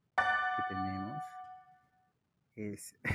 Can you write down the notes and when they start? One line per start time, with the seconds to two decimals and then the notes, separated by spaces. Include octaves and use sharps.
0.18 F#5 D6 F#6 A6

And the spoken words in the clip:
que tenemos es